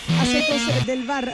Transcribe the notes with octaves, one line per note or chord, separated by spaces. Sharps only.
E2
B3
D#5
A#3
B2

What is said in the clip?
a Secos del Bar.